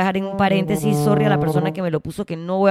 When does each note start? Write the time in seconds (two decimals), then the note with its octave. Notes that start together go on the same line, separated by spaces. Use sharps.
0.16 G3
0.49 E3
0.65 D#3
0.81 D3
1.45 D#3
1.53 D3
1.60 D#3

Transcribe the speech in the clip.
dejar en un paréntesis, sorry a la persona que me lo puso, que no voy